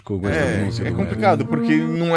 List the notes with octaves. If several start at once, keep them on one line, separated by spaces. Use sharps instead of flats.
E2
A#2
A2
A#3